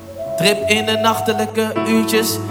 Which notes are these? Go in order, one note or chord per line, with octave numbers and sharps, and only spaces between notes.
C#5
E5
F#5
E5
F#5
F#5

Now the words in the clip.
trip in de nachtelijke uurtjes.